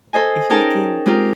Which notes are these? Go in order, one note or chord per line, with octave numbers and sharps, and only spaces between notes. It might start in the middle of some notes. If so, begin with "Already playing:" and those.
A4 C5 D#5 G#5
C#4 D#4 G#4 A#4 G5 A5
G#3 C4 F4 G4 A#4